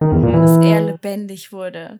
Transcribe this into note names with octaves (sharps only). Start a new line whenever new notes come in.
D#3
E2
A#2
E3